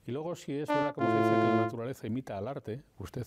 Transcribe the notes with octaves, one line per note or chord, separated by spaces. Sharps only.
D4
A2 F4